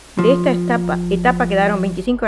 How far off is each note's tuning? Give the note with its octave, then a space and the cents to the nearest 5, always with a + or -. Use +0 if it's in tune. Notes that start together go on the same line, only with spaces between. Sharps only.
F3 +10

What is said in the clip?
De esta etapa, etapa quedaron 25